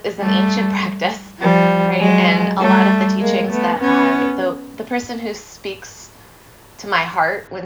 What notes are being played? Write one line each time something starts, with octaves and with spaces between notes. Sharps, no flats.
G3 A3
F3 G3
F#3 G#3
G3 A3
G#3 A#3
A3 B3
B3 C#4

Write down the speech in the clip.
is an ancient practice, right? And a lot of the teachings that I, the, the person who speaks to my heart when